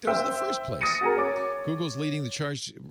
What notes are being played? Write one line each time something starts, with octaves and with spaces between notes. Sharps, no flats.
C5 E5 G5 E6
D#6 A6 A#6 C#7 D#7
F#4 G#4 A#4
C#5 D6